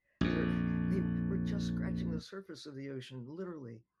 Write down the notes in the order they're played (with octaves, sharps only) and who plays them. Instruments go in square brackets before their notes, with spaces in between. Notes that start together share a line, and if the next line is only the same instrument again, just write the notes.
[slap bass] A#1 F2